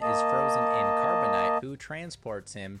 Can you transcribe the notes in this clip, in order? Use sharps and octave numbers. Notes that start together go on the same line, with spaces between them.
A#3 D#5 A5